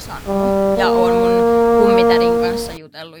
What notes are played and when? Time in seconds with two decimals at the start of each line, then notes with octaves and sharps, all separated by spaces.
0.27 G3
0.77 A#3